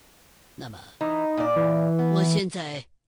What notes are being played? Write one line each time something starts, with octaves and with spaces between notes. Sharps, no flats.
E3 D#4
A#2 D5
E3
B3